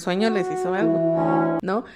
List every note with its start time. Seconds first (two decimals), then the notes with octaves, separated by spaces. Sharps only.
0.17 F#4
0.81 E3 E4
1.15 D2 C#4 G#5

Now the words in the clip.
sueño les hizo algo, ¿no?